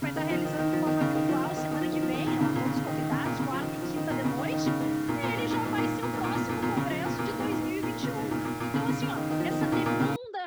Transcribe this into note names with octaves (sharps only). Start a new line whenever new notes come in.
C#3
D#3
F3
D#3
D#3
F3
D#3
C#3
D#3
F3
D#3
D#3
D#3
F3
D#3
F3
D#3
A#2
C#3
A#2
C#3
C#3
D#3
D#3
C#3
A#2
C#3
F3
D#3
F3
D#3
A#2
C#3
D#3
D#3
C#3
G#2
A#2
A#2
G#2
A#2
G#2
A#2
A#2
G#2
A#2
A#2
A#2
A#2
C#3
F3
A#2
A#2
G#2
G#2
A#2
G#2
A#2
C#3
G#2
A#2
A#2
A#2
C#3
C#3
C#3
D#3
D#3
F3
D#3
C#3
A#2
A#2
C#3